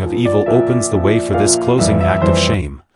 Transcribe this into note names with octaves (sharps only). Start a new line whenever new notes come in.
A#2 F3
D5
A#2 F3 E5
A#2 F3
A#2 F3 F5
F2 E3 G3 E5
E5
F2 E3 G3 C5